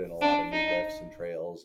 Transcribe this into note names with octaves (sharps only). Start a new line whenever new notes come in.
D4
D#4